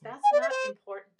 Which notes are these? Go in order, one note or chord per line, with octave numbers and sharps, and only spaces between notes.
G#5
D5
E5
C5